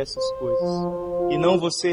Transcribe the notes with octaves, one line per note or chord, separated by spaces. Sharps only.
C5
F3
C5
F4